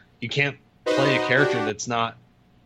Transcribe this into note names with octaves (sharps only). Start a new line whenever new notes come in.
D#4 F#4 B4 C5 D#5
D4 F#4 G4